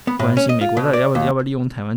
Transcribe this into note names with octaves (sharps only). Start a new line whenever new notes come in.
B3
A2
C#4
D#5
F4
B2
D5
D#2